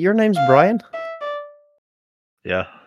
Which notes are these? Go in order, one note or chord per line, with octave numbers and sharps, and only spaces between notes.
F5
E5
D5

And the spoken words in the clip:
your name's Brian. Yeah,